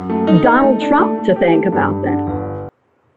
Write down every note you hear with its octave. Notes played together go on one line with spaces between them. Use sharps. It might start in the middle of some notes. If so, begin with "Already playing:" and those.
Already playing: F#2
A3
D#4
D#4
A3
D4
A3
A3
G4
A3
G2
G2
D3
G1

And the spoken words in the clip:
Donald Trump to thank about that.